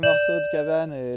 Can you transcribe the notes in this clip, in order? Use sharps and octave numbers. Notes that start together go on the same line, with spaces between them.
D5 G6 E7 F#7